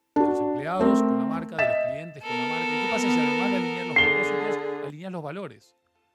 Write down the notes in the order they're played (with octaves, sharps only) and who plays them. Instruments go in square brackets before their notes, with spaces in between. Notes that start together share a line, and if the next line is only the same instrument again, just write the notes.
[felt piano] D4 F#4
A3 C4 A#4
D#5 E5 A6 B6 E7
[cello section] B3 [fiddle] A4 A#4
[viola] D3 G#4 [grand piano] C7 G7